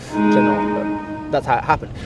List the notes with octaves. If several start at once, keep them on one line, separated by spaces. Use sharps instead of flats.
G#3 D#4
D#4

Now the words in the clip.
which they're not, but that's how it happened.